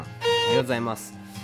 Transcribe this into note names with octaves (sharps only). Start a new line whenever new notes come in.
A#4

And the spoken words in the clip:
ありがとうございます。